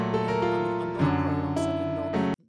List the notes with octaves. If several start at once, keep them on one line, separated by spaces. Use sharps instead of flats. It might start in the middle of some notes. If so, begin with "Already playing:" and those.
Already playing: A#2 F#3 A3
A4
A#4
F4
F#2 D3 F#3
E4
C#3 F#3 A3